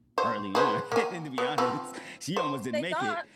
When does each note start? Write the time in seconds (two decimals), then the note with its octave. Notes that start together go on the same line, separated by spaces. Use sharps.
0.18 C5
0.55 G#4 B4 C5
0.92 A#3 G#5
1.38 B3
1.58 F3 C4 B4
2.36 C5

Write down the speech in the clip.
Early on. and to be honest, she almost didn't They make it.